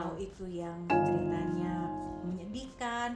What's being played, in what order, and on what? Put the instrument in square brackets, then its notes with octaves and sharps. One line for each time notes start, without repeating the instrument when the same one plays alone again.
[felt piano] G1 D#3 D#4 F4 G#5 E7